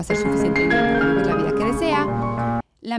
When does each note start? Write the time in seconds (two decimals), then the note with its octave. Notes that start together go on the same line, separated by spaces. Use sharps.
0.10 G#3 C7
0.25 C#3
0.40 G#3
0.56 C#3 C7
0.70 A#3 G#6
0.86 C#3
0.95 G6
1.01 C#3 F6
1.16 G3
1.31 G#3 D#6
1.47 C#3
1.62 C#3 C#6
1.77 C#3
1.92 G3 C6
2.08 A#2
2.22 A#2 C#6
2.38 A#2